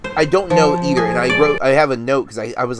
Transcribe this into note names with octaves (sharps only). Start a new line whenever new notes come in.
C5
F3
G#4
D5